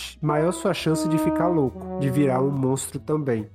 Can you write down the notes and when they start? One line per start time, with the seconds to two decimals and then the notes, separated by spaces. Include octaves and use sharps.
0.26 E4
0.90 D#4
1.73 F#3